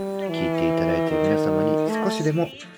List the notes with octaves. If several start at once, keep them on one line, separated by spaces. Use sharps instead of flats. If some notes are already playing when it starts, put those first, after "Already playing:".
Already playing: G3
E3
D#3
A3